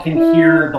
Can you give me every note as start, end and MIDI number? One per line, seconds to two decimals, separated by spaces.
0.16 0.57 64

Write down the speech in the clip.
can hear the